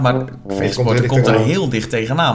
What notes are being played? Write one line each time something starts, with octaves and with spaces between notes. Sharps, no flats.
C3
G2
A2